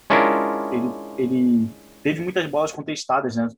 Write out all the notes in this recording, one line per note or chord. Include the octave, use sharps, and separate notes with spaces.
G#3 C#4 D4 E4 F4 A#4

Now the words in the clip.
ele, ele teve muitas bolas contestadas, né?